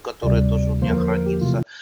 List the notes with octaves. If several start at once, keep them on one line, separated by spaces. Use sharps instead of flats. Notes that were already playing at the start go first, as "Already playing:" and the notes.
D2 C3 G3 D5
E2 D3 F3 A#3 C5
A#4
C5
A#4
G4
C3 E3 A3 F4